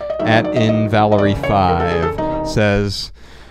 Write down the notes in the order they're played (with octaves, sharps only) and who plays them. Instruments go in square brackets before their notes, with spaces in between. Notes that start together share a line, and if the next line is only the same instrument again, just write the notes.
[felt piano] D5
D#5
[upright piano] A#1 G#2 D#3 F#3 [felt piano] E5
[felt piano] D#5
D5
D#5
D#5
D#5
[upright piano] E1 [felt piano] D5
[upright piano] E2 C#3
[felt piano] C#5
A#4
A4
G#4
A4
[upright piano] E1 E2 C3 [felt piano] D#4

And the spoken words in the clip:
at in Valerie five says.